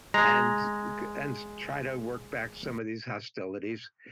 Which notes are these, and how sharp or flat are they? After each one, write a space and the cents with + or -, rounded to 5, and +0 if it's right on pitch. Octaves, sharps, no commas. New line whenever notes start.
G#3 +0 A#5 +0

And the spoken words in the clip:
and and try to work back some of these hostilities.